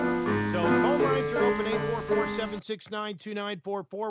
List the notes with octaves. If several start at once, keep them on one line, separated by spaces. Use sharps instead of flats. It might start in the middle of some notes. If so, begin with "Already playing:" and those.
Already playing: F3 B3 D4
G#2
F3 B3 D4
D3
G#3 D4
D3
G#3 D4